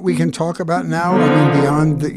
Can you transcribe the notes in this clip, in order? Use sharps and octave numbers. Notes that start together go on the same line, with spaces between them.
B3
C4
B3
F3
D3 F3 G3 B3 D#4
D#3
D#3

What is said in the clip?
we can talk about now? I mean, beyond the,